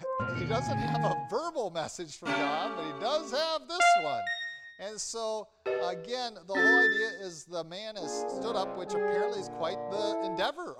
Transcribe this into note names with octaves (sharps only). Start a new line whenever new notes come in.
C5
G#2 B2 F6
D#2 B2 D3 C#7
G#5
A2 C#3
D#3 A#3 G#5
A3 C#4 G4
F5
A#6
G4 B4 D#5
C#4 F#4 A4 A6
A#3 D4 F4 G#4
C#2 G3 C4
G3 G#4
A#2 D3
E4 A4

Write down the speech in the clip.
he doesn't have a verbal message from God, but he does have this one. And so, again, the whole idea is the man has stood up, which apparently is quite the endeavor